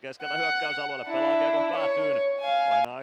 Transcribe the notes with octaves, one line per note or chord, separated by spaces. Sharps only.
F#5
D4 E4
C#5
F5 G#5